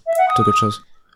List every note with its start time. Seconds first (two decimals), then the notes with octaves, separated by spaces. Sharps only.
0.07 E5
0.17 F#5
0.28 D#6
0.39 D#6